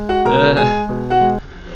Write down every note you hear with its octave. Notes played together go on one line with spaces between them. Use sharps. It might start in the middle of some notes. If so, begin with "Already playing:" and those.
Already playing: G#3
F#4 F#5
B2 A#4 A#5
G#3 G#4 G#5
B2
F#4 F#5
G#3